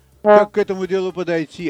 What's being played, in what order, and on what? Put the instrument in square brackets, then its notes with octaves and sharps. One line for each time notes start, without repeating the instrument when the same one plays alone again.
[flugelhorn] G#3